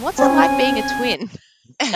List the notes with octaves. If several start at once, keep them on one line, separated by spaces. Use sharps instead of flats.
C4 C#4 G#5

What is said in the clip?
What's it like being a twin?"